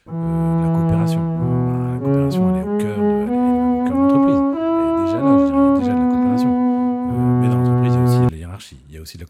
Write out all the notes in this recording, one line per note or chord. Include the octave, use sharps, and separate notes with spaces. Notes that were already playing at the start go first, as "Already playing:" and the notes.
E3
B2
C#3
F#3
G#3
G#3
B3
C#4
E4
C#4
C#4
B3
B2